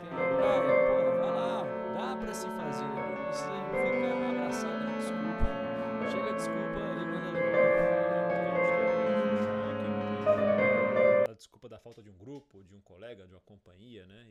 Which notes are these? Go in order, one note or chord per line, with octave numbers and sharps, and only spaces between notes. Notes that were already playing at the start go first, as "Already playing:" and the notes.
Already playing: F3
C3
C5
C3
C#5 D5
C3
C3 C5 D5
A3
F3
C3
F#3
A3
F#3
F#3
A3
F#3
D3
F#3
D4 C#5
D4
D3
G3
B3 C5
B3
B3
D4
A3
C#4
A3
F3
A3
C#4
A#2
A3
C4 C#5
A3
E3
A3
C4
E3
E3
E3 C5
C#5
F3 C5 D5
F3
F3
F3
F3 C#5
C#4
C5
A3
C5
A3
G#3
G#2
G#2
C#4
G#2
G#3
G#2
D#5
G#3 D5
C#5
A#2 C5
G3 C5
A#2 C5 D5